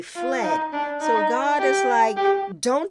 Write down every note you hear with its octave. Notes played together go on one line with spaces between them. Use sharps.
F4
D#4
D4
D#4
G4
G4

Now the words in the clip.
fled. So God is like, don't